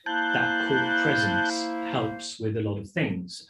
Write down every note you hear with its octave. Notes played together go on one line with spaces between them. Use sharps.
A#3 E4 C5 A5 F#6 G6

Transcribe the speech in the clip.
that court presence helps with a lot of things.